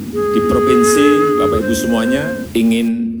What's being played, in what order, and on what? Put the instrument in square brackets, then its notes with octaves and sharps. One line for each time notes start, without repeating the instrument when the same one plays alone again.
[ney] G#4
C5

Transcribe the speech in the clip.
di provinsi, Bapak Ibu semuanya ingin